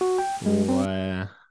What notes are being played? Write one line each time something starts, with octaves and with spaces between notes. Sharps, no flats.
F#4
G5
G#3
C4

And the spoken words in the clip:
Och eh,